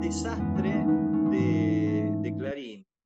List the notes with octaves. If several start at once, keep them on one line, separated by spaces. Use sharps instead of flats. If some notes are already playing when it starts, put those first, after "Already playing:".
Already playing: E2 D#3 G#3 B3 C#4 E4
F#2 E3 G#3 B3
A3 C#4
B3 D#4
B3 D#4
A3 C#4
G#3 B3
G#2 E3
A3